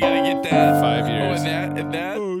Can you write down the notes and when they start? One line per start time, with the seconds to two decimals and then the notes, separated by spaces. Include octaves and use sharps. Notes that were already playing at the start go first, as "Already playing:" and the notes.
0.01 C#4 E4 C#5 G5 B5
0.50 G1 D3 B3 D#5 F5 F#5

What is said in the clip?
got to get that. Five years. Oh, and that, and that. Oh,